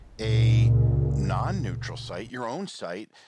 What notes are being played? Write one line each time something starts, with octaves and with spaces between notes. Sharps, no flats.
C#2 A#2